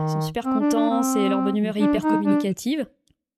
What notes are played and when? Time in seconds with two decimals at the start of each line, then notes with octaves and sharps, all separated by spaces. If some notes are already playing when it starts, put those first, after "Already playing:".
Already playing: D#3
0.45 C4
0.61 D4
0.75 D4
0.90 C4
1.79 D4
2.02 D#4
2.24 D4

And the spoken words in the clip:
Ils sont super contents, c'est leur bonne humeur est hyper communicative.